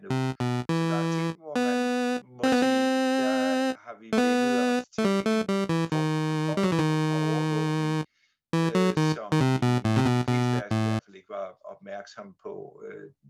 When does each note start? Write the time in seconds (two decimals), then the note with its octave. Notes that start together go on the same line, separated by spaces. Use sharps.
0.10 C3
0.40 B2
0.69 E3
1.56 B3
2.43 C4
2.52 B3
2.62 C4
4.13 A3
4.18 B3
4.98 A3
5.05 G3
5.26 A3
5.49 G3
5.69 E3
5.92 D#3
6.57 G3
6.63 F#3
6.72 E3
6.79 D#3
8.53 E3
8.75 F#3
8.97 D#3
9.32 D#3
9.41 C3
9.62 B2
9.84 A2
9.96 C3
10.06 B2
10.28 B2
10.71 A2